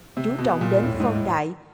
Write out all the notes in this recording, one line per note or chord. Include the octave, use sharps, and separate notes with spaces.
C3
B2
A#2
A2
A2
G#2
A2